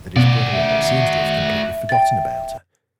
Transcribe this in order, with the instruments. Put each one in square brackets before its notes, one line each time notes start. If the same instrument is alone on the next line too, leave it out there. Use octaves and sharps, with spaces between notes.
[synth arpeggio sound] B2 [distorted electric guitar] F#4 D5
[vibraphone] E5
[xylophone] G5 A6